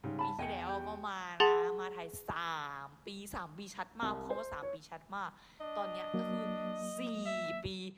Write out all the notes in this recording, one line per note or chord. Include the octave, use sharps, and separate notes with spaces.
G#2 C#3 G3
A5 B5
E2 D#5 G5 G#5 C#7
G4
G#4 F#5 A5 C6 A6 F#7
C2
C5
C#5
D4 D#5
F#3 A#3
E5